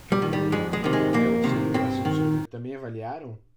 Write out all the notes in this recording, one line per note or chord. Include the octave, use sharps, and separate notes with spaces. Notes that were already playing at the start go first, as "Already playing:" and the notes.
G3
D#3
G3
F2 G#3
G#3
C3 D#3
G#3
F2 A#3
C3 D#3
G2 C4
D#3